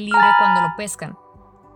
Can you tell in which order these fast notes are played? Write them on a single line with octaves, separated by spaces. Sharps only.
F6 A#5 G#5 A6 B5